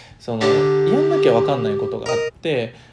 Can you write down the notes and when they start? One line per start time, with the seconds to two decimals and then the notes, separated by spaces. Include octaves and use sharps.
0.41 D3 G4
2.06 A#4 D#5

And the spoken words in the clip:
そのやんなきゃ分かんないことがあって